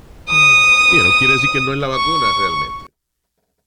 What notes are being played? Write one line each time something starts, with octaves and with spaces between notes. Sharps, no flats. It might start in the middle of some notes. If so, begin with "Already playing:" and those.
D#6
C#6